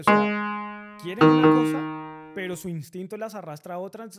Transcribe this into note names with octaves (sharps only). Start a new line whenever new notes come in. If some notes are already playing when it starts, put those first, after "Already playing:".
G#3
D#3
D#3